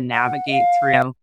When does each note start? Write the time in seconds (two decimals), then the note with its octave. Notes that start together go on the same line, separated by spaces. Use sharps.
0.13 F#5
0.48 D#5
0.51 F5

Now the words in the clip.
navigate through.